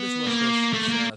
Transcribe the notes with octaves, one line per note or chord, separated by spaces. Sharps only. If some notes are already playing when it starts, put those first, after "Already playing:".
Already playing: B3
A#3
A3
A#3